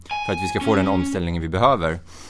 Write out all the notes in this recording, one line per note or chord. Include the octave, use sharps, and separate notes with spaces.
G#5
C#4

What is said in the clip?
för att vi ska få den omställningen vi behöver.